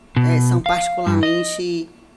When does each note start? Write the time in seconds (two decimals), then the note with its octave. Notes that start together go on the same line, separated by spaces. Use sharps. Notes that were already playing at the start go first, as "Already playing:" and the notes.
0.16 B2
0.66 F5
1.07 G2
1.23 D#5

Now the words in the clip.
é, são particularmente